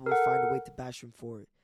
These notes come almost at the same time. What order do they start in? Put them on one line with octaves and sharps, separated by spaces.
A#4 A4 F#5